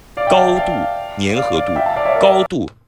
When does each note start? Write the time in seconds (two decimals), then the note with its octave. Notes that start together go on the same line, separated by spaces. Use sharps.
0.17 D5 F5
0.26 E5 G5
0.37 F5 A5
0.57 D5 F5
1.36 D5 F5
1.56 D5 F5
1.75 E5 G5
1.86 F5 A5
1.96 D5 F5
2.05 C#5 E5
2.15 A#4 D5